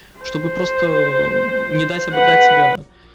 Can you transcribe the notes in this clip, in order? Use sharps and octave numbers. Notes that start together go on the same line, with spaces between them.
C5
B4 F#5